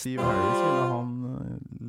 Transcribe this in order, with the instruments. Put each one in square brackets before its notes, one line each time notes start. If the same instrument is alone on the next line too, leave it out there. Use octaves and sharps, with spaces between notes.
[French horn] G3 [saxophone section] F4 C5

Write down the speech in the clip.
Steve Harris ville ha han eh,